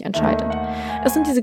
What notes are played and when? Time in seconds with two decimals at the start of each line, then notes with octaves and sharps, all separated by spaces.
0.14 D#2 D#3 A3 E5
0.50 F#5
0.88 G#5
1.07 G#5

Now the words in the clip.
entscheidet. Es sind diese